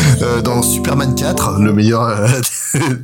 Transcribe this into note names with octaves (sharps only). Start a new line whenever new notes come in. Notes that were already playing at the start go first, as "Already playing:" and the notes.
Already playing: E2 D3 F3 A3
E2 C3 G3 B3 F4
D3 G3 D4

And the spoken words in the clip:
Euh, dans Superman 4, le meilleur, euh,